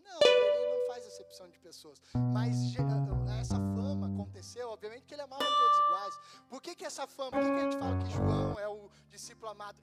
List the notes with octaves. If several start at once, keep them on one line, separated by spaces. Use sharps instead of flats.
B4 D5
B2
C#3
B1
G2
D5
C#4
F#2
G1